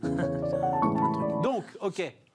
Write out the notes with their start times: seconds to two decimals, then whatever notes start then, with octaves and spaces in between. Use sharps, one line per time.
0.03 E2 C#3 E3
0.23 C#5
0.42 D5
0.53 C#5
0.63 F#5
0.73 A5
0.82 A2 E3 G#3 C#4 C#6
0.95 A5
1.02 B5
1.22 D5